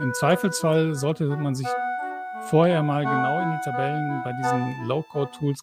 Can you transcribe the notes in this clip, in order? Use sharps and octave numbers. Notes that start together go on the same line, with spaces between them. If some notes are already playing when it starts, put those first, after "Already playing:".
Already playing: B4
B3
E4
B3
D4 F#4
B3 F#5
D4 F#4
A3
E4
A3 F#5
E4
B3
E4
B3 A5
E4
B3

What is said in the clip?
Im Zweifelsfall sollte man sich vorher mal genau in die Tabellen bei diesen Low-Code-Tools